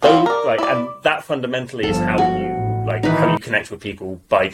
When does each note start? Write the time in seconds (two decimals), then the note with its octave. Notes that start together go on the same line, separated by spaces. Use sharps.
0.02 F3 F#3 C4 E4 F4
0.26 A#4 D5
0.58 E4 D5
1.83 G1 F3 A4
2.18 F#4
2.51 A1
3.03 D#3 E3 D#4 B4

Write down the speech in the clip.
Though, like, and that fundamentally is how you like how you connect with people by